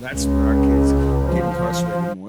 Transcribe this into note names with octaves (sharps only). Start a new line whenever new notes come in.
C#2
F3